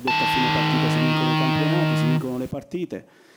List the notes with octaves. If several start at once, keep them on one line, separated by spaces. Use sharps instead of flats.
D#3 A5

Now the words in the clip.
detto a fine partita si vincono i campionati, si vincono le partite